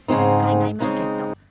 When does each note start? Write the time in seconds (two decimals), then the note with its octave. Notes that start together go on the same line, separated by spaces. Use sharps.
0.08 G#2 C#3 G#3 C4 D#4
0.80 C#3 G#3 C4 D#4